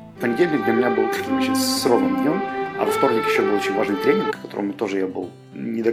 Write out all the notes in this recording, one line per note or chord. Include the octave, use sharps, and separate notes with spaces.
G4
C4
C4
G4
A4
G4
A4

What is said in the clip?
понедельник для меня был таким очень суровым днем, а во вторник еще был очень важный тренинг, к которому тоже я был не до